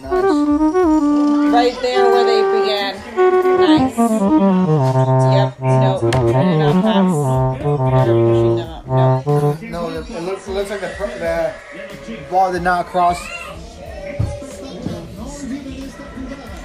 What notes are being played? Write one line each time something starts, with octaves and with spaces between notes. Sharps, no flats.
F#4
G4
D4
D4
D#4
F#4
D#4
D4
G4
F#4
F#4
F#4
F#4
D#4
C4
A#3
A3
G3
D#4
G3
F#3
D#3
C3
C3
C3
C3
A#2
C3
A#2
C3
F#3
D#3
D3
F#3
A3
G3
F#3
D3
C3
D3
C3
C3
A#2
C3
D3
D3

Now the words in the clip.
nice. Right there where they began. Nice. Yep, nope. I did not pass. They were pushing them up. No. No, it looks, it looks like the, the ball did not cross.